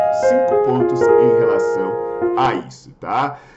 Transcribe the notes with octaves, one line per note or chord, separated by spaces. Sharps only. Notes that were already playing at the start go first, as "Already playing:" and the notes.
Already playing: D#5 F5 G#5
C5
G#4
F4
A#4
G#4
F4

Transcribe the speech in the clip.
Cinco pontos em relação a isso, tá?